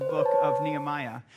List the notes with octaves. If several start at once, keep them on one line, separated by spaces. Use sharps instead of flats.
C5
B4
C#5
A5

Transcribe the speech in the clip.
book of Nehemiah,